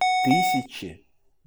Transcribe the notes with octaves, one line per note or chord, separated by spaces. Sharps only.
F#5
F#5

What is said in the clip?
тысячи